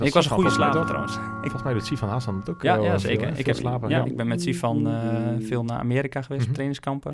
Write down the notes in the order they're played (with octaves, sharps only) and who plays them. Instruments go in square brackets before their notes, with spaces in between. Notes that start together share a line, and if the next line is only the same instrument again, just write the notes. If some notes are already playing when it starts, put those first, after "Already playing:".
[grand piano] F#2 A2 [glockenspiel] C#6 F6
[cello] G2
[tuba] A1
B1
F3
D3
A2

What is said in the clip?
ik was een goede slaper trouwens. Volgens mij doet Sifan Hassan het ook. Ja, ja zeker. ik heb slapen. Ja, ik ben met Sifan uh, veel naar Amerika geweest, mm trainingskampen.